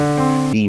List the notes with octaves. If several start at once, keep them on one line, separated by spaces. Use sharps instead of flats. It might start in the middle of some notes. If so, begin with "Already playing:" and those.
Already playing: D3
C4